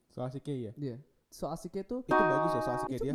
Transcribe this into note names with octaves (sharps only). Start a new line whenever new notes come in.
D#4 F#4 G#5 D6